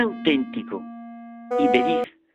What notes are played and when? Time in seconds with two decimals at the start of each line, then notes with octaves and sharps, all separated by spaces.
0.05 A#3
1.51 B3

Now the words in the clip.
auténtico y veraz